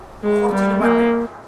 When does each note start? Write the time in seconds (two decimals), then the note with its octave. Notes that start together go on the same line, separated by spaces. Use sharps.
0.24 G#3
0.53 G3
0.83 A#3